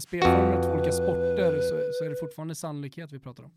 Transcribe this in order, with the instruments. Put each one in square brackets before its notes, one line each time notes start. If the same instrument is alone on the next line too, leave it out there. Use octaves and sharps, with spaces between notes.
[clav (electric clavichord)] F2 F#4 [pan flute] B4